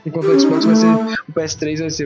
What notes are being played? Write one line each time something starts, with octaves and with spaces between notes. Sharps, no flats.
G4
C#4
D#4
E4
A3